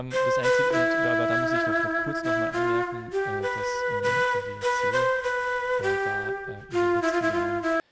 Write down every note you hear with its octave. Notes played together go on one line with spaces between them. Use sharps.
C5
B4
E4
E4
F4
G4
B4
B4
B4
C5
B4
G4
F4
E4
F4
E4
F4
E4